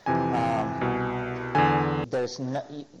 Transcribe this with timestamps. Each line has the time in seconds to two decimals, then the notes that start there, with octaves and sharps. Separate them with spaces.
0.06 F2 C3 E3 G#5
0.81 C2 B2
1.55 E2 D3 G#5